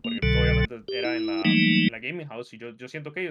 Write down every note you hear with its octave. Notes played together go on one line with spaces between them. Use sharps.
A#3
C2 B2 D3 F#3 A4
G4
E4
E3 F#3 G3 A3 A#3 D#4